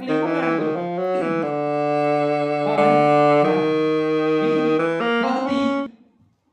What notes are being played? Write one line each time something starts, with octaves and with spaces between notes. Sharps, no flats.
D#3
E3
E3
D#3
F3
F#3
E3
D3
D3
D#3
E3
A#3
C4
C#4